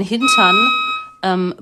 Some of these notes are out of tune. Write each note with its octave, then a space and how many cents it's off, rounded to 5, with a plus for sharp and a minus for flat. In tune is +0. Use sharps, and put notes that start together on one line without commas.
D#6 +40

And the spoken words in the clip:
Hintern ähm,